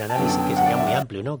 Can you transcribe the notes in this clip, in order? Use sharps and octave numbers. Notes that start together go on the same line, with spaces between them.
A5
F#2 D3 F#3 B3 G5
A5
G5
F#5
D5
E5
F#5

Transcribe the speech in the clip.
análisis que sería muy amplio, ¿no?